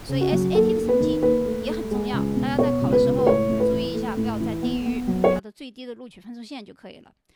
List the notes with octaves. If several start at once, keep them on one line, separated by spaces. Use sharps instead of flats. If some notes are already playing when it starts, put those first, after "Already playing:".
C#3
F#4
F#3
D#2 A4
D#2
B4
D#3
D#2 B4
A3
A3
G#3
C#2
B2
B2 C#5
C#2
B4
C#2
B4
A2 C#5
A2
B4
E3
A3
A2
E3
B3
B3
F#3
C#5